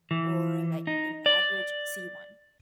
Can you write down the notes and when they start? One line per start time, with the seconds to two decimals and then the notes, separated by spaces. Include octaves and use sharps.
0.11 E3
0.87 D#4
1.26 D5